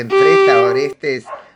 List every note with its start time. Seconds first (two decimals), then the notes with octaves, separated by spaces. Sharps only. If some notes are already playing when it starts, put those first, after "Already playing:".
0.11 G4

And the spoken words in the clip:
enfrenta a Orestes